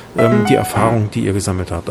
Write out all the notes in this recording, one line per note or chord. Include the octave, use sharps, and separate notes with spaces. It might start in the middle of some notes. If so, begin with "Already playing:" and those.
E5
G#3
F#5
B1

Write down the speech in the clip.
ähm, die Erfahrung, die ihr gesammelt habt.